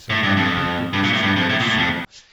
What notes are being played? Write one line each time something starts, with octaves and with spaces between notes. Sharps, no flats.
A2
G2
F2
G2
A#2
A2
G2
F2
A2
A#2
A2
F2